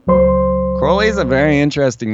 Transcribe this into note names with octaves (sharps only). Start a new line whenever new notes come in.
C#2 F#3 C5 C6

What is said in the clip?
Crowley's a very interesting